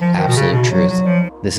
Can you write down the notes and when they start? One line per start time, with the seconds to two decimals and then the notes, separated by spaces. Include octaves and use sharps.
0.01 F3
0.18 D#3
0.28 B2
0.36 C#3
0.53 B2
0.70 F#3
0.89 F#3
1.06 F3